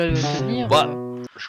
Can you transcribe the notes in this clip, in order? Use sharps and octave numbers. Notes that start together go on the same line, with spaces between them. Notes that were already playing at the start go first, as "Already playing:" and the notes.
C3
D3
C3
B2
A2
B2